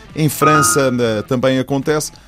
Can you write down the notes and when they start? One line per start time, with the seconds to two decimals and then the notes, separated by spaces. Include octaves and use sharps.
0.42 D#6
0.55 F6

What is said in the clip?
em França eh, também acontece,